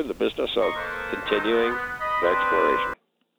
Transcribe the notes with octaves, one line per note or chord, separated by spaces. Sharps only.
D#5 A#5 C6 C#6
A#3 A4 B4 C5
D#3 F#3 D#4 A4 C5
B3
D#5 B5
C4 D4 G4 B4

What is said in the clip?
in the business of continuing the exploration.